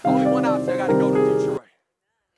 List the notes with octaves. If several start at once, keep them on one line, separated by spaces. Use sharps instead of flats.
C3 D#3 G3 C4 F5
D5
D5
C5
C3 D#3 G3 C4 A#4
G#4